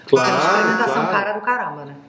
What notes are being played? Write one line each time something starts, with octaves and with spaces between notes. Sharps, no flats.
B3
A#3
D#3
F#3